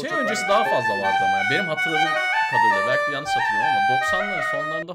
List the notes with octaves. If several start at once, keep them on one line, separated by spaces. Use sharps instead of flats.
D#5
F#5
G5
A5
A5
G5
F#5
F#5
F#5
G5
D#5
F#5
A5
A#5
D5
D5
G5
A#5
A5
G5
D#5
F#5
D#5
D#5